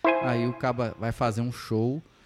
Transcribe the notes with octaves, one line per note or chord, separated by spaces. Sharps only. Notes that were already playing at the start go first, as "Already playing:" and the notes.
E4 C5 G#5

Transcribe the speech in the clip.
Aí o Caba vai fazer um show,